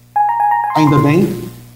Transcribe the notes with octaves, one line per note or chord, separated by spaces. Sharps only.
G#5
A#5
G#5
A#5
G#5
C6
A#5
C6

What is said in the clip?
ainda bem,